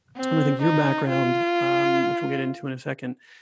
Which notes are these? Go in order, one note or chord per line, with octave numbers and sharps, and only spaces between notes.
C4
D#4
F4